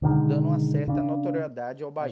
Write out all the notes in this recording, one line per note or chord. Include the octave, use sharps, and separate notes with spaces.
B2 D3 D#3 G#3
C#3 D4